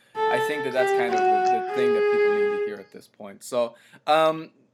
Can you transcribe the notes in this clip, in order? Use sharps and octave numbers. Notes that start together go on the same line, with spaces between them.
A4
G4
F#4
G#4